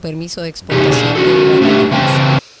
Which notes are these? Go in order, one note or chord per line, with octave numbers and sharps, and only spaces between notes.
C3 E3 D#4 G4 G#4
D4 G#4
C#4 F#4 A4
A2 A3 D4 G4 E5
C#3 E3 C4 B4 G5 A5